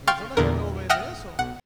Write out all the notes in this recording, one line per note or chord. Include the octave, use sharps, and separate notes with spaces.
F5 G5 C6 C#6 F6 A6
E2 A#2 D3 A#4
E5 F#5 G5 D#6 F6 A#6
B1 F#5